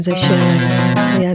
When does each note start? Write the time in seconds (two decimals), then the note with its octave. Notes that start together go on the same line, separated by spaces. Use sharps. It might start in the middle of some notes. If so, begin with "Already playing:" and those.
0.10 F#3
0.22 C#3 F3
0.30 C3
0.40 B2 F3
0.48 C3
0.59 B2
0.70 F#3
0.78 F3
0.96 B2 G#3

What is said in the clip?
זה שהיה